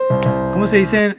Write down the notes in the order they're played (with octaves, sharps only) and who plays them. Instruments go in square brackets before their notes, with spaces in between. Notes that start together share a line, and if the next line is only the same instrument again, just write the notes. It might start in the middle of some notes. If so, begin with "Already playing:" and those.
Already playing: [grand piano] C5
C2
C2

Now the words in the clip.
¿cómo se dice?